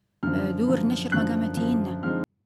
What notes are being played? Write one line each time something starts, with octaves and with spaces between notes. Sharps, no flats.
F#2 D3 F3 F6
F#2 D3 F3
F#2 D3 F3 F#6
F#2 D3 F3
D3 F3 G#3 C4 D#4 F6